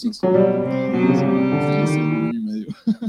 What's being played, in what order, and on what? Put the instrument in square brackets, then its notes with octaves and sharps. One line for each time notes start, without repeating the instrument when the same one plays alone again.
[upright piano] F#3
[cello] B2 [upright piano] G3
[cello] C3
[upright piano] B2 [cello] F#3
[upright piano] C3
C#3
[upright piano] C3 [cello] G3
[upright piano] C3
D3
D#3
E3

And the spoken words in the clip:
Físico, matemático. Ajá, sí, güey. Estoy estudiando un año y medio.